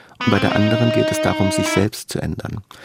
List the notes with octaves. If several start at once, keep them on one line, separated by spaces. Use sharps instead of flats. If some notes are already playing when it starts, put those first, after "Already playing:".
B3
C4
D#4
E4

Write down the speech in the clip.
und bei der anderen geht es darum, sich selbst zu ändern.